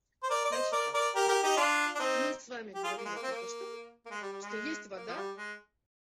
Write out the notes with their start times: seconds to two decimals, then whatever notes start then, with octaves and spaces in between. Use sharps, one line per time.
0.23 C5
0.30 A#4 D5
0.45 D5
0.52 C5 D#5
0.72 A#4 D5
0.94 A#4 D5
1.15 G4 A#4
1.28 G4 A#4
1.43 D#4 G4
1.57 D4 F4
1.95 D4
1.99 C4 D#4
2.74 G4
2.84 F4 G#4
2.97 A#3
3.05 G#3
3.16 A#3
3.23 C4
3.31 A#3
4.06 A#3
4.11 G#3
4.21 G3
4.33 G3
4.42 G#3
4.96 A#3
5.08 F3
5.16 G3
5.37 G#3